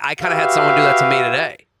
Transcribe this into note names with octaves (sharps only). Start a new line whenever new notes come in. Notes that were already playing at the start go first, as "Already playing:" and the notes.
F#4 G4 B4 E5 F5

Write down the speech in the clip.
I kind of had someone do that to me today.